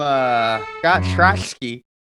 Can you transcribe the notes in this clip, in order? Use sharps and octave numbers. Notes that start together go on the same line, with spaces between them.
A4
F#2